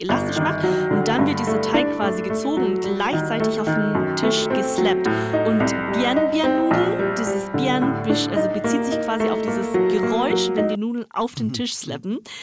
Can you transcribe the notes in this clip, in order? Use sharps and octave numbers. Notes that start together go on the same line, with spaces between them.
G1
D#3
F#3
D3
G2
A3
D4
A3
A3
F#3
G3
D#3
A3
D#3
F#2
A3
C4
F#3
A2
D#4
C2
G3
D#4
C4
A#1
G3
G3
D3
A2
D4
D#4
A#3
D#4
A3
A#3
F#3
A#3
F#3
D#4